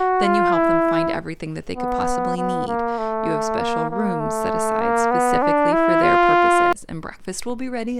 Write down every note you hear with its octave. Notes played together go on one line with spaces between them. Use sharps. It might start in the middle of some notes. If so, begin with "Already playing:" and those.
Already playing: F#4
F4
E4
B3
B3
A#3
A3
A#3
A#3
A3
A#3
B3
D4
E4
F4